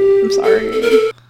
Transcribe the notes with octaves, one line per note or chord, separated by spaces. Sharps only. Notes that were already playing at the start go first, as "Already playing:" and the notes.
Already playing: G4
A4
A4
A#4
A4